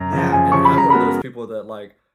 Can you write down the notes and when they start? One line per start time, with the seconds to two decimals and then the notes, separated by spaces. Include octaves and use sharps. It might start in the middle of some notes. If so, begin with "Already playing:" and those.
Already playing: F#2 A#5
0.13 C#3 F3
0.32 F#2 G#5
0.52 C#3 F3 C#6
0.65 B5
0.72 C#3
0.78 A#5
0.90 G#3 B3 F#4 A#4 B5